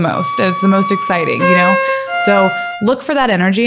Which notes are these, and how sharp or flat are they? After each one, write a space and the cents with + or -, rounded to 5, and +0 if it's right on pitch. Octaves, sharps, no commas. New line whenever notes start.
C#6 +40
C5 +40
F5 +5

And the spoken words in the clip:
most. And it's the most exciting, you know? So look for that energy.